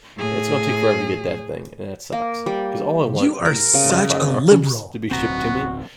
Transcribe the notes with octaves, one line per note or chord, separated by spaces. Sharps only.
A2 G#4
A#3
G3
A#4
C#3
D1 B1 C3 B3 C4 F#4 A#5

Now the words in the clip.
it's gonna take forever to get that thing, and that sucks. Because all I want You are such a liberal. to be shipped to me.